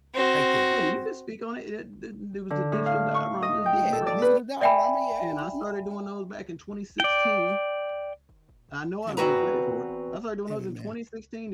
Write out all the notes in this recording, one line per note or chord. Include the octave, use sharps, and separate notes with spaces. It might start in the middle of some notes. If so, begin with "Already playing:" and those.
C4 F#4
D3
A2
F5
C#6
D#5
G5
A4
D5
B4
D5 E5 G5 G#5 B5
D5 G5
E2 C4 F#4 B4 A#5